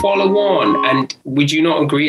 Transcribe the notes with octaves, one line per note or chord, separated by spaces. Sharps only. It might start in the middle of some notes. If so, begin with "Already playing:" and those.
Already playing: A#5
C#4
G#4
C#6
C#4 C6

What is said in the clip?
follow on. And would you not agree?